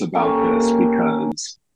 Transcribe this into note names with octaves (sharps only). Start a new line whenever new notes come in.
A#3 C#4 G4 A4